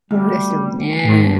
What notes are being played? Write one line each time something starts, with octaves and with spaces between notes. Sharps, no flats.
D2 G3